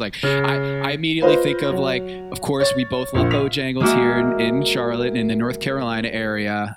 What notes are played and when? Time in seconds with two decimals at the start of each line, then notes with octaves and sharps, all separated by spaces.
0.23 C#3
1.22 F4 B4 C5 D#5 F5
1.71 F#3
2.60 C#5 A6
3.14 A#1
3.31 B6 F7
3.80 G#3 A#3 F#4 E5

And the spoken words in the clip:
Like I, I immediately think of like, of course, we both love Bojangles here in, in Charlotte and in the North Carolina area.